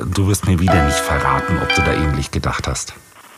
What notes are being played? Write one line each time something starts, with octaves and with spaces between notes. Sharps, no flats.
C#4 E4 B4 E5 F#5
G5